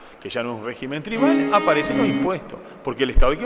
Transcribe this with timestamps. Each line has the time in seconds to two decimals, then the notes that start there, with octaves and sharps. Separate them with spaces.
1.13 D#3 C#4 G#4
1.50 D#4
1.87 C3 G#3 C#4